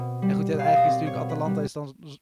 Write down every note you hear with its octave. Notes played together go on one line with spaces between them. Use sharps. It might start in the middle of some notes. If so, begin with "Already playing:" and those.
Already playing: B2 C4
G3
B2
F5
E5
D#5
C4 D5
C#5
B2
B4
G3